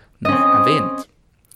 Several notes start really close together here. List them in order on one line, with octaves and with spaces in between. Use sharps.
D#5 C#4 C4